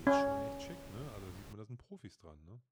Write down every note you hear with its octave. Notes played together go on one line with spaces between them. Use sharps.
C#4